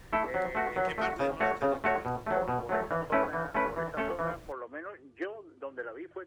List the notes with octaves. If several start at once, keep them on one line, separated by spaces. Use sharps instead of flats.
A3 E4 A4
F#3
A3 F#4
F#3
A3 F#4
C#3
A3 F#4 C#5
C#3
A3 F#4 C#5
B2
F#3 A3
B2
F#3 A3
E3
A3 C#4 E4 B4
E3
A3 C#4 E4 B4
E3
A3 C#4 A4 C#5
E3